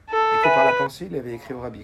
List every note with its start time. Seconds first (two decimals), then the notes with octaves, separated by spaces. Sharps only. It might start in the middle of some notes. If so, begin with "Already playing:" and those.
0.10 A4
0.43 B4 E5 G#5